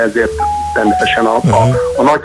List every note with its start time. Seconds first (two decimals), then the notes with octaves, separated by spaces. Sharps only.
0.18 A4
0.40 G#5
0.86 F#5
1.56 E5
1.74 B4
1.95 C#5